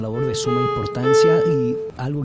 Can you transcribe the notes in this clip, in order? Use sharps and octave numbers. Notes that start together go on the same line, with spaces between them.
A4
G#4
A4